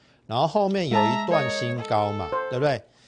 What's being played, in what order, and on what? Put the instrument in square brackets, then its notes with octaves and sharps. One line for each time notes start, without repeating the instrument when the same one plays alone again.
[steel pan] G#3 A5 [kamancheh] E5 A#5
[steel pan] A#4 D#5 [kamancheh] C#5
[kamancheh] A4
[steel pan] C5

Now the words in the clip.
然后后面有一段新高嘛，对不对？